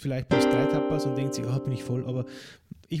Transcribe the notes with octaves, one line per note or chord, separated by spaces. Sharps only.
C4 D4 G4 A#4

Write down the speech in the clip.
vielleicht bloß drei Tapas und denkt sich, ah, bin ich voll, aber ich